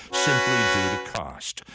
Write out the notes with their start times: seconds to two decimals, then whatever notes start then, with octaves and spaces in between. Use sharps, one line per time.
0.12 C#4 F#4 B4